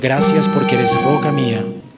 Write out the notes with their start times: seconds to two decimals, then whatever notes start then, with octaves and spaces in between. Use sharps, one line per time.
0.18 E3 F#3 G3 A4 A#4 G5 D6
0.91 B2 C#4 F4 C#5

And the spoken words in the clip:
gracias porque eres roca mía